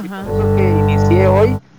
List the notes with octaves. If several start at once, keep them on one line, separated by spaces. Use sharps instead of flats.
G1 D3